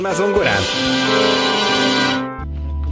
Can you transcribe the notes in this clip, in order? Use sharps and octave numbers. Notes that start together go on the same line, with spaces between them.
A3 B4 D5
F3
C3
G#3 A4 C5
G#3
C3
C4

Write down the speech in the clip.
már zongorán?